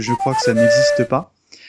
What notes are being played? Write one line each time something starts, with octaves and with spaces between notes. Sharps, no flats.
A#5
G5
A5
B4
D5